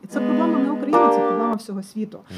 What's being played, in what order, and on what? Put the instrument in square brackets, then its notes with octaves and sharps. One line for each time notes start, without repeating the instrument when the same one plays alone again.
[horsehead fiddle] G#3 B3
[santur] A#3 D4 [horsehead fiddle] G4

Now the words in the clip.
І це проблема не України, це проблема всього світу.